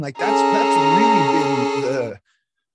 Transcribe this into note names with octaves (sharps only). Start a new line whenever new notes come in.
C#4 G#4 A4 A#5